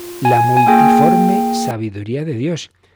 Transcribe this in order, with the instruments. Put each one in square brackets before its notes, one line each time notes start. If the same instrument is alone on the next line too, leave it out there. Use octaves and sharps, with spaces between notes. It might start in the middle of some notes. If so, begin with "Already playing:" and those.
Already playing: [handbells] F4
G#5
G#5
A#3 F4 G#4 G5